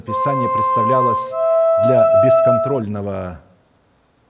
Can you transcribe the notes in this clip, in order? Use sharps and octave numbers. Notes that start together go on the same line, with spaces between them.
C5
E5